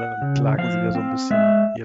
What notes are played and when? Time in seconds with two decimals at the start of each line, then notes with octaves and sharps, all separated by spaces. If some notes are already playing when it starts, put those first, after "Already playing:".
Already playing: F#5
0.22 C#3
0.58 F3 F5
0.95 C4
1.31 G#3 E5